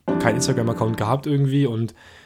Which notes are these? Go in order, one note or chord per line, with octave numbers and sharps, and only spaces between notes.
F2 E3 G3 D4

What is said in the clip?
keinen Instagram-Account gehabt irgendwie und